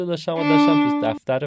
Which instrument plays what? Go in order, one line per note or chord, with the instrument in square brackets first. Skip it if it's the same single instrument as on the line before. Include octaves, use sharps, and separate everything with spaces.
[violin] D4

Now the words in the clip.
رو داشتم و داشتم تو دفتر